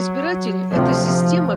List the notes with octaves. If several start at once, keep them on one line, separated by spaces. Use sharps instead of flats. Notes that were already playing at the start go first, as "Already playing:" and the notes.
Already playing: F#3
D2 C3 F3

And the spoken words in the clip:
избиратель– это система,